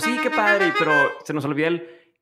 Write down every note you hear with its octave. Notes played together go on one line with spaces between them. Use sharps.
D#4
D#4
D#4
F4
G4
G#4
C5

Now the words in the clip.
Sí, qué padre, pero se nos olvida el